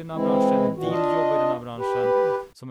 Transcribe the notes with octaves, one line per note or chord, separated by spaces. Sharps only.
E3 G#3 C4 E4
A#2 D#3 E3 F#4
D4 F4 D#5
G4 B4